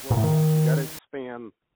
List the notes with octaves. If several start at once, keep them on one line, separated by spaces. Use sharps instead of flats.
A#2
A2
D#3